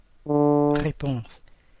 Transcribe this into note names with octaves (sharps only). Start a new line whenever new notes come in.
D3